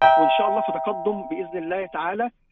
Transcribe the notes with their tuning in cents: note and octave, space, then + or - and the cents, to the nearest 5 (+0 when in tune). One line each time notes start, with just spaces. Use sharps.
E5 -25 G5 +0 A#5 +20